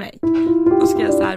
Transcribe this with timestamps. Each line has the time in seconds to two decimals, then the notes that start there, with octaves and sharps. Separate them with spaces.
0.23 E4
0.46 F4
0.66 F4
0.71 G4
0.83 F4
0.96 E4
1.08 D4